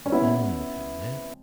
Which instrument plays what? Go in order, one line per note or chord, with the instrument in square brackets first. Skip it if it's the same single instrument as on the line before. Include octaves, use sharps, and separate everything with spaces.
[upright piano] C#4
B3 E4